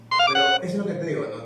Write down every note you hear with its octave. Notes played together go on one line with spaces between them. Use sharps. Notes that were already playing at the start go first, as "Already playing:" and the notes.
C6
F5
D6
F#5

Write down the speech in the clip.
pero eso es lo que te digo, ¿no?